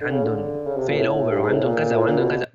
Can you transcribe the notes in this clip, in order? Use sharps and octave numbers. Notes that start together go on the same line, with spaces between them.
D3
C#3
D3
C#3
C3
A#2
A2
G2
G#2
A2
A#2
A2
A#2
B2